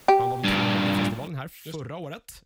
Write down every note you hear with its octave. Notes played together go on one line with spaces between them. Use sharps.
G4
G2 A#2